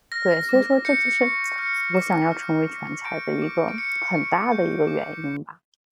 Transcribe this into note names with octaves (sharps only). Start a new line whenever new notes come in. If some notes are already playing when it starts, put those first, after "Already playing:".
F6 A#6
D6
G6 C#7
C#6
F6 C#7
D6
F6
D6
G6 D7
D6
D7
F6 C#7
C#6
G6
D6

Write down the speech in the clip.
对，所以说这就是我想要成为全才的一个很大的一个原因吧。